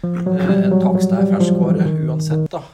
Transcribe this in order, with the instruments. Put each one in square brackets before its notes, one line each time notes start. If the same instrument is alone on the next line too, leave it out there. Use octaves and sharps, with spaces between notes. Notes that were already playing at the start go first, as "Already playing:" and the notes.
[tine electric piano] F3
F#3
G3
F#3
F#3
G3
F3
E3
D#3
D#3